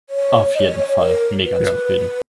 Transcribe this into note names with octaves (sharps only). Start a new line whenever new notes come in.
C#5
D#5
C#5
A#4
B4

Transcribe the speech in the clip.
Auf jeden Fall. Mega Ja. zufrieden.